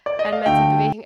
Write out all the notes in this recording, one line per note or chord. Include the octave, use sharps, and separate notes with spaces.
D5
D#5
F5
D2 D3 A3 G5